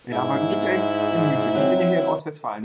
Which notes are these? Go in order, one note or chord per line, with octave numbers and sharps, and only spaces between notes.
G#2 E4
F#3 C4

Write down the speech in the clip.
Ja, aber du bist ja in, in München. Ich bin ja hier in Ostwestfalen.